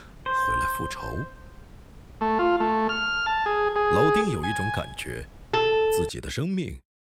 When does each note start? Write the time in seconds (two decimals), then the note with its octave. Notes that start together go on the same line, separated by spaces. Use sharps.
0.26 C5
2.21 A3
2.39 F4
2.60 A3
2.89 F6
3.26 A5
3.46 G#4
3.76 G#4
4.43 G#5
5.54 A4